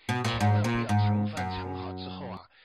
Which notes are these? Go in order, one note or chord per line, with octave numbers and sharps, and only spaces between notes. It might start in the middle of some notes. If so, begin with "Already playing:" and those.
B2
A#2
G#2
A#2
G#2
F#2